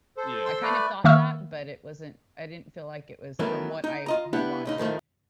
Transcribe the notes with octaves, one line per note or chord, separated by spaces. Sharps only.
A4 C5
C6 E6
A3 B4 D5
D#3 A#3 E5 C#6 E6 F6
E3 F#3 A3 B3 C#4 A#4
D#4
F4 D#5 A#5
B3 D4 E4 G4 F#5
B1 C#3 D#4
A2 D#3 F3 A3